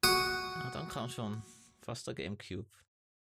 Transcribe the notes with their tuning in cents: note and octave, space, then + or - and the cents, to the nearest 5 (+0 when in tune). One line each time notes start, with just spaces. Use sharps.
F#4 +0 D#6 -15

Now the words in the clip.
Ja, dann kam schon fast der GameCube.